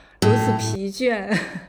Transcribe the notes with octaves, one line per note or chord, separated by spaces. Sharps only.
A2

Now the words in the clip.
如此疲倦，